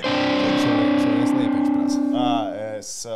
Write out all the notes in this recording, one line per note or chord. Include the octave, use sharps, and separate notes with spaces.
C4 D4 C5